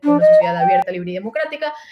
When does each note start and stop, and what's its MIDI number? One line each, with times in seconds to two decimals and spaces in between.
0.04 0.16 62
0.20 0.39 75
0.42 0.55 82
0.58 0.80 79